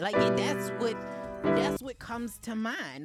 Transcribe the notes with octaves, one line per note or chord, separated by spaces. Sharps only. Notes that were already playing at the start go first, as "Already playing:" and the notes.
B2 G3 E4 B4 D5
D3 G3 E4 B4